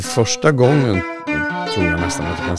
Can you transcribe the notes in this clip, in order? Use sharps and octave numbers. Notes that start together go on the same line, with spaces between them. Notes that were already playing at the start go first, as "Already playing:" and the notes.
B3
A#2
E4
D4
F3
A4
D4
C3
B2
B2